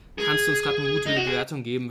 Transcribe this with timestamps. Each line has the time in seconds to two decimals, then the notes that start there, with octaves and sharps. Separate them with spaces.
0.18 G#4
1.06 D#4
1.16 F#4
1.27 G#4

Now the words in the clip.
kannst du uns gerade eine gute Bewertung geben?